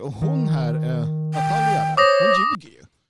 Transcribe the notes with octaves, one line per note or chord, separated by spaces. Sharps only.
D#3
G5
C5 C#5 D6 D#6 A#6